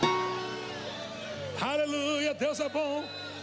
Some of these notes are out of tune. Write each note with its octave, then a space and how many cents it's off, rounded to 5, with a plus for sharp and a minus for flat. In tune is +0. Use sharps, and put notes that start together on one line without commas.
F#4 +0 A#5 +5